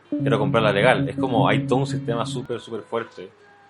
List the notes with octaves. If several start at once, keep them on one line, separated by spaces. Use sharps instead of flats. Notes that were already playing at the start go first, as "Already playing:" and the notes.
D4
D#2 C#3 C#4
D#3 F#3
D#2
D#3 F#3
F2 C#3 C#4
C3 F3 C#4
C4
C#3 C#4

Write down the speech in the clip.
quiero comprarla legal. Es como hay todo un sistema súper, súper fuerte